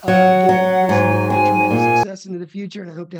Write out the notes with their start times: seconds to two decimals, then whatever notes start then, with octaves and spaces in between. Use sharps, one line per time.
0.08 F#3 F#5
0.49 F#3
0.89 G#2 G#5
1.30 C4 G#5
1.71 A#2